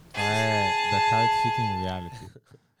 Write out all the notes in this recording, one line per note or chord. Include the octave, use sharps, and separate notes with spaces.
G#4 A5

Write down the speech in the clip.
Това е the hard hitting reality.